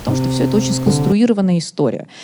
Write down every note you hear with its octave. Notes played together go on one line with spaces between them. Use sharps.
C3
D3